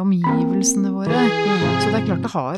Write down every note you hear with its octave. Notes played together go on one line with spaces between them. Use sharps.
A#3 C4 B5
E3 G#4
G#2 C3 F3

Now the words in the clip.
omgivelsene våre. Mm. Så det er klart det har